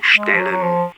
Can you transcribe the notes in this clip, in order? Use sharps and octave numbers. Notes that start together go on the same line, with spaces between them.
G#3
F3
F#3
F#3
F3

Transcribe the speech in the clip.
stellen,